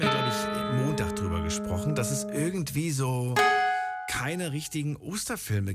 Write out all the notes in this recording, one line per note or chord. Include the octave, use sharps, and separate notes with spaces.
G#3 A4
G#4 F#5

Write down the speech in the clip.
ja, glaube ich, Montag drüber gesprochen, dass es irgendwie so keine richtigen Osterfilme